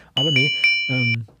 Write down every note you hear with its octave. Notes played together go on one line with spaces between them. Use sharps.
F#7
D7
D7